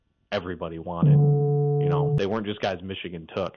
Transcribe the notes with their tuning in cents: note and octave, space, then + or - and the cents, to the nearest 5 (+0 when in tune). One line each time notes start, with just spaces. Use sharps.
D3 -25